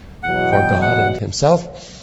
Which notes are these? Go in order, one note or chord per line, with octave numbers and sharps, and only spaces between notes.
E2 B2 F#3 F#5
G5
F#5